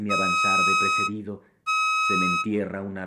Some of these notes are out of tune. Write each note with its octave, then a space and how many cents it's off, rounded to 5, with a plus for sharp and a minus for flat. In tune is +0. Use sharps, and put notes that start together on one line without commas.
D#6 +40
D#6 +45